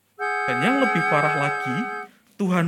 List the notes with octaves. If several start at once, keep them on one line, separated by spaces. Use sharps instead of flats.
G#4 F#5 E6 G6